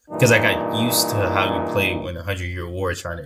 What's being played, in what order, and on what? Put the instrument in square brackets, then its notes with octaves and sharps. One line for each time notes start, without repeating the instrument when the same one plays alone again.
[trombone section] G2 A#2 E3 D#4